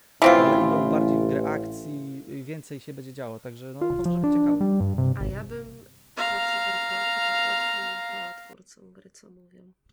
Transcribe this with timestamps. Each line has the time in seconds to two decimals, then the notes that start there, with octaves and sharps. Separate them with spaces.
0.22 A1 E3 C4 F4
3.81 F4
4.05 F3
4.24 D4
4.61 G3
4.80 G2
4.98 C3
5.20 G#1
6.17 F5 A#5